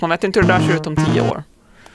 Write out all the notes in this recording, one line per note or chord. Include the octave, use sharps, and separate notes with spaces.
A2 F3
D#3
D#3
A#2 E3